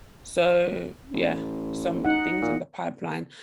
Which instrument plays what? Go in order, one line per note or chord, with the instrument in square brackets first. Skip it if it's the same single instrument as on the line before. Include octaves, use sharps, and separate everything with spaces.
[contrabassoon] A1
[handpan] D#4 F#5
[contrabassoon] A#2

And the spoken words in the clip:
So yeah, some things in the pipeline.